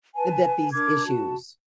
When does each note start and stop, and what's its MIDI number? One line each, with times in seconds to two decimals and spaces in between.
0.16 0.69 71
0.16 0.69 80
0.16 0.69 81
0.72 1.06 62
0.72 1.06 70
0.72 1.06 86
0.72 1.06 92
1.07 1.36 66
1.07 1.36 81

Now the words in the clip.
that these issues